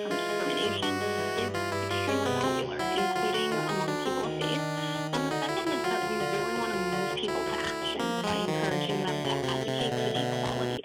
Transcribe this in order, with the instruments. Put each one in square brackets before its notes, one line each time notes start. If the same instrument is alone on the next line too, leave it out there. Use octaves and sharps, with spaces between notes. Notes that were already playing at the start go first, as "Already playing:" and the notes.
Already playing: [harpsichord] G#3
[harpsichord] E3 [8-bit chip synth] F4
[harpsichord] G#3
E3
G2
[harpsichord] G2 [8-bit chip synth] F#4
[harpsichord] G#3
E3
G2
[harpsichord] E3 [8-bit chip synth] F4
[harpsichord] G2 [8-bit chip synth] E4
[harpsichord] G2 [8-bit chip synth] F4
[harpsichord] G#3 [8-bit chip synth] C#4
[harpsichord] C3 [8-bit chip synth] B3
[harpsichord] D2 [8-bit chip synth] C4
[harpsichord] D2
[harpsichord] F#3 [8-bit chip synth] E4
[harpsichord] F#3 [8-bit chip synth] F4
[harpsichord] D2 [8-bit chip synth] F4
[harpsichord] D2 [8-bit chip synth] F#4
[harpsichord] D#3 [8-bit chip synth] F4
[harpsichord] D2 [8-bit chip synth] D#4
[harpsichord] D2 [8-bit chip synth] D4
[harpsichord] D2 [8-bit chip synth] C4
[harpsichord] D#3
[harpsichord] D#3 [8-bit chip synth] D4
[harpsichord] D#3
D#3
D#3
[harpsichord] D2 [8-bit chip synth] C#4
[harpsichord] D3 [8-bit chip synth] D#4
[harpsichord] D2 [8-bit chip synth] E4
[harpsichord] D2 [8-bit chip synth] E4
[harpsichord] F#3 [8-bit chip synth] F4
[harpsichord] D2
D3
D2
D2
D2
D3
D2
[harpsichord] D2 [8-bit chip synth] E4
[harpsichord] D2
D2
D2
[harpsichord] F3 [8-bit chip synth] A#3
[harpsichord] F3
[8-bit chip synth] G#3
[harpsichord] D2
[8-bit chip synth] D#3
[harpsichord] F3
[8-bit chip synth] D3 [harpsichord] F3
[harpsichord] D2 [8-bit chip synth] D3
[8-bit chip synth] D3 [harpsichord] A3
[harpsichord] D2 [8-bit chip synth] C#3
[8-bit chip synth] C3 [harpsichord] A3
[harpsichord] A3
[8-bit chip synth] C3
[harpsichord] D3
[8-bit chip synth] B2
[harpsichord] A3
[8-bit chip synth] B2 [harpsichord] D3
[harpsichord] A3
D2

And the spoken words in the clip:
from discrimination is extremely popular, including among people of faith. And the second is that we really want to move people to action by encouraging them to advocate for the Equality